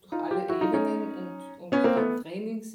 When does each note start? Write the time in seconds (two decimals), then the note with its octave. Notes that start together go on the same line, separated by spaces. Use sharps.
0.12 D#4 F4
0.31 F4 G4
0.49 E4 F#4
0.61 D#4 F4
0.74 C#4 D#4
1.72 B3 C#4
1.84 A#3 C4
1.96 A3 B3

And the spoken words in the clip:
durch alle Ebenen und, und dann Trainings